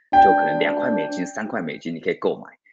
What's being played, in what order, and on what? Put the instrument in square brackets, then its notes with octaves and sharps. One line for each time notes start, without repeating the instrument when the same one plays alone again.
[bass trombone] D4 [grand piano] G5